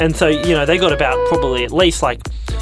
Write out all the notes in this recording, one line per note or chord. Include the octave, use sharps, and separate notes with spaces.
D5
C#5
B4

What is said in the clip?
And so, you know, they got about probably at least like